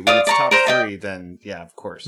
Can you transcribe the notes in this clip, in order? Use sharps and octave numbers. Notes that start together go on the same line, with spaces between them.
F4 D5 F5 D#6
D5 A#5 C#6
A#4 C5 A#5
D5 D#5 G5